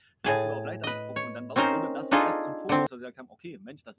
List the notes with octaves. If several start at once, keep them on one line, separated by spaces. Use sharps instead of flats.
A2 G#4 A5
B4 D#5
C#5
C4 C#4 D#4 A#4 C5
D4 D#4 F4 G#4 A4 D#5
D3 C4